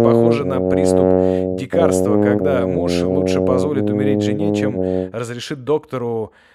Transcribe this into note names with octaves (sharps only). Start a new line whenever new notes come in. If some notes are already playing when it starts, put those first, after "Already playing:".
Already playing: A#2
F#2
F#2
G#2
F#2
F2
F#2
G#2
G#2
F#2